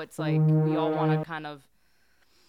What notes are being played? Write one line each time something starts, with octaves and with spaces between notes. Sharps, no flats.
D#3